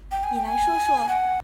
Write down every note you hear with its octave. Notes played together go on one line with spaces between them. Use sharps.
G5
G#5
G5
G#5
F#5